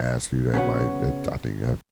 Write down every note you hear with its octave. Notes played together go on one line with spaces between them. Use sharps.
C#3 B3 C#4 F#4